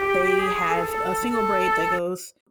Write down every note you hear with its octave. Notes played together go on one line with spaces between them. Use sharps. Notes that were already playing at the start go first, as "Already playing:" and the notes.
Already playing: G4
G#4
A4
A4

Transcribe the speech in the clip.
They have a single braid that goes